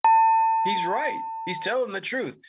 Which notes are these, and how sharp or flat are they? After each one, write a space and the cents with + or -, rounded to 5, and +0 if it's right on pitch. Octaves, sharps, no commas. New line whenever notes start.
A5 +30